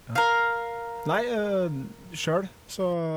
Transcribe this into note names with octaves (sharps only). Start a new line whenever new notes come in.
A#4 F5